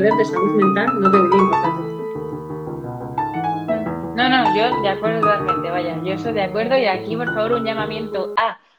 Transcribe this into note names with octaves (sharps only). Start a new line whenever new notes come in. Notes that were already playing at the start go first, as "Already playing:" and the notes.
Already playing: C#3
D#3 B5
A3
C#6
D#3
C#3 D#6
C#3
E6
C#3
E6
C#2 D#6
G#3 B5
C#6
C#2
A5
E3 B5
A3
A3
D#2
D#2
D#2
C#2
B2
C#2
G#2 A5
E3 F#5
G#5
G#2
E2 E5
E2
E2
D#3 F#5
D#3
A5
A3
C#2 B5
G#3
E3
D#2 D#6
D#2
E6
D#2
G#2
E3
G#2
D#2
F#3
F#3
G#3
A2
E3
C#2 F#6
C#3
E6
G#3
D#2
G#3
G#3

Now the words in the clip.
ver de salud mental, no debería importarte a ti tampoco. No, no, yo de acuerdo totalmente, vaya, yo soy de acuerdo y aquí por favor un llamamiento a,